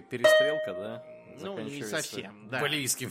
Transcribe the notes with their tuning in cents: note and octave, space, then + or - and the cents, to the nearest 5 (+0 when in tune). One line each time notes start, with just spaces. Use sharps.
D#5 +0